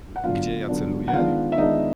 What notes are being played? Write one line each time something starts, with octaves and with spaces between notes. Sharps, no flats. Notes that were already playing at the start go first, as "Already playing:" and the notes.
F#5
D3 F#3 B3 D4 F4 F5
D3 F#3 B3 D4
F#5
D#3 G#3 B3 D4 F4 F5
E5
D#3 G#3 B3 D4 D#4 D#5